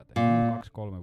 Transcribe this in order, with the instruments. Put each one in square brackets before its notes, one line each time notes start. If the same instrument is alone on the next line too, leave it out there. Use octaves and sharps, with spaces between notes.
[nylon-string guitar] A#2